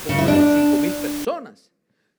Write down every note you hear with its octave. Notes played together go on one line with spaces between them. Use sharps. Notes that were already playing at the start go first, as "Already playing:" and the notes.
C#3
E4
D4